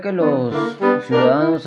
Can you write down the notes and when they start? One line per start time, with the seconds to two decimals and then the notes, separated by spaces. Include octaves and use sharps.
0.18 E3 B3 D4
0.50 D3 A#3 E4
0.80 G3 B3 D4
1.10 B2 A#3 D4 A#4
1.40 E4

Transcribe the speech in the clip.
que los ciudadanos